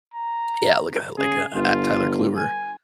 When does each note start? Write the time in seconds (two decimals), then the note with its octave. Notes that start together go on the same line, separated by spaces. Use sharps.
0.14 A#5
1.18 C#3 G#4
1.55 G1 F4
2.37 G#5